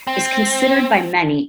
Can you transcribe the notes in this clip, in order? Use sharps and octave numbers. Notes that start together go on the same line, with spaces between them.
C4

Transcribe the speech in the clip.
is considered by many